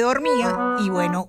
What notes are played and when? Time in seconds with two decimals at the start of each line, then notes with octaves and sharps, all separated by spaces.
0.22 B4
0.42 F#3
0.57 B3
0.94 D4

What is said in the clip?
dormía y bueno,